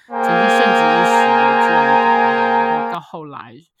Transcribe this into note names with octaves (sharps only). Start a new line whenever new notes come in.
A#3 G#4 C5 G5 G#5 A#5